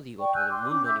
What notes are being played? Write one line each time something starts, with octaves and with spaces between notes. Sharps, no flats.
D5 G5 C#6
G#5 E6 F#6 G6
C6 D6
C#4 D6
E5 E6 G6